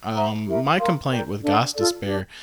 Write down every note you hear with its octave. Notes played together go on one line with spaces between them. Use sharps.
C5 E5 A#5
E4 G4 A#4 E5
A#4 F5 C6
A#4 D5 G5
D4 A4 D5 F5
F4 A4 D5
D4 G4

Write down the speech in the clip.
Um, my complaint with Gostisbehere